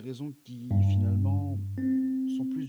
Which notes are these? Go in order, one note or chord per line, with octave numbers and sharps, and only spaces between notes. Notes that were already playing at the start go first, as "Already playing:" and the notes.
G2
C4